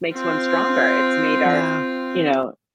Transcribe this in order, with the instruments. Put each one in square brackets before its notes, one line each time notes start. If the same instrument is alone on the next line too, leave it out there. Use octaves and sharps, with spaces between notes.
[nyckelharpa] C4 F4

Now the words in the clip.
makes one stronger it's made our yeah. you know